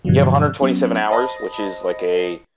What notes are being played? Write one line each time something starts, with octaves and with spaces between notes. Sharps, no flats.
G2 B2 D3 F3 F#3
F#3 B3 C#4
C5 D#5 A5 B5 D#6 A#6